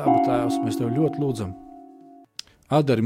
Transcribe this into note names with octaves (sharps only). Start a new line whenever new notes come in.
C#4 D#4 E4 F#4 F5 F#5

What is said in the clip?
abu tēvs, mēs tev ļoti lūdzam, atdari